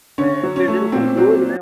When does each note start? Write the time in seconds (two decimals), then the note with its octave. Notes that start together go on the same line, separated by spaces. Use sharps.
0.18 D3 C#4
0.43 F#3
0.56 C#4
0.68 A3
0.92 A#2 C4
1.17 F#3 C4